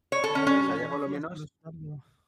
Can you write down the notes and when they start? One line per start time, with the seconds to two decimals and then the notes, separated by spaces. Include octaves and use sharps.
0.12 C#5
0.24 A4
0.35 C#4
0.47 C#4